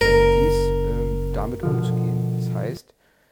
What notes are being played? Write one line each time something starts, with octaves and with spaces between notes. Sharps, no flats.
F#1 A#4
B2 D3 F3